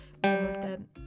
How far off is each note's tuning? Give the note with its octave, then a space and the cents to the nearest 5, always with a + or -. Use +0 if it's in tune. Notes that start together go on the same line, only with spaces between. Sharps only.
G3 +0 G5 +0